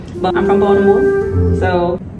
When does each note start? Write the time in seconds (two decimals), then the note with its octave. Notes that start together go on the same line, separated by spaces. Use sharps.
0.14 F4
0.36 G4
1.22 A4
1.43 A4
1.48 G4